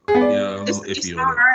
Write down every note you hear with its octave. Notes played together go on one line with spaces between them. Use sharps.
G#4
B3
D5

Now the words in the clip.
Yeah, it's, little it's iffy all on